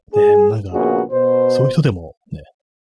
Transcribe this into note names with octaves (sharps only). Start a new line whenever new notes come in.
G#4
A#1 C#3 A#3 B3 F#4 G#4
B2 C5